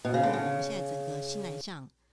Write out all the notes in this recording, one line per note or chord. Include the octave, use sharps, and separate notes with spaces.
B2
C#3
D3
C#3